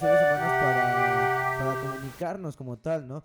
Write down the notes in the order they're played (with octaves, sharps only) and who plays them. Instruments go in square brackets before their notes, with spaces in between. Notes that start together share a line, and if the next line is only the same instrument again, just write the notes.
[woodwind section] D5 [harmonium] F#5
[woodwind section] C3 G4